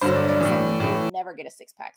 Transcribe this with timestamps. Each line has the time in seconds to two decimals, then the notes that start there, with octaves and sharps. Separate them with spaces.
0.01 G2 D3 F#3 C5
0.15 D5
0.28 D5
0.41 A2 E3
0.80 A2 E3